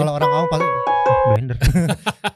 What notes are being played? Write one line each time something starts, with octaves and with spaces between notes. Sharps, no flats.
B4
C#5
G#5
C5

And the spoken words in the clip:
Kalau orang awam pasti ah, blender.